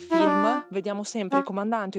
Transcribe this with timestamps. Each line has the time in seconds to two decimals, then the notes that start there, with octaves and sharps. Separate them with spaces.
0.11 E4
0.19 D#4
0.25 D4
1.32 C#4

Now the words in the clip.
film vediamo sempre i comandanti